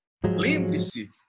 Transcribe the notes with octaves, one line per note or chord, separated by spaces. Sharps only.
G#2 F3 F#3 G#3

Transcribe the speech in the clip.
Lembre-se,